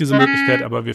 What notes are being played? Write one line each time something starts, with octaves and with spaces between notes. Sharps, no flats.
G#3
C4
C#4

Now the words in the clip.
diese Möglichkeit, aber wir